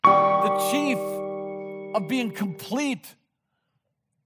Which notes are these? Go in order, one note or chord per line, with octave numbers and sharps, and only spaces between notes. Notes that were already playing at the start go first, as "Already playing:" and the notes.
D#3 G3 G4 C#6